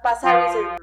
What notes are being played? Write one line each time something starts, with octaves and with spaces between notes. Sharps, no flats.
F3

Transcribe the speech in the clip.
pasa algo y dices,